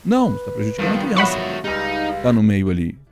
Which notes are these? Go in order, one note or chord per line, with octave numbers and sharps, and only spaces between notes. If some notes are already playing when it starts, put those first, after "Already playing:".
B4
G2 D#3 F3 B3
F#3 F#4 E5 F#5 B5 C#6
C#2 G3 D#4 F5